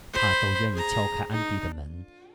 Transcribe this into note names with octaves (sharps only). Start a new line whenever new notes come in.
C5 B5
G#4 A#5
D#4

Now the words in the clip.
她都愿意敲开安迪的门。